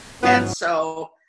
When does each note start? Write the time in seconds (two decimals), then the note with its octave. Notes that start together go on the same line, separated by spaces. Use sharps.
0.22 G#2 F#3 B3 C#4 E4